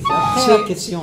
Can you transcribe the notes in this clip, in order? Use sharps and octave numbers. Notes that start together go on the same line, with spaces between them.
C#6
A5 D#6
G#5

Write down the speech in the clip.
c'est après la question.